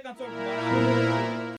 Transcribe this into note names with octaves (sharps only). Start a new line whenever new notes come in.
A#2 E4 A#4
B3 B4 C5